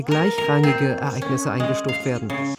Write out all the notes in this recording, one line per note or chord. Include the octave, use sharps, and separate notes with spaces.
A#4
A#4
C4
C#4
G#3
F5
C#3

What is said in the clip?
gleichrangige Ereignisse eingestuft werden.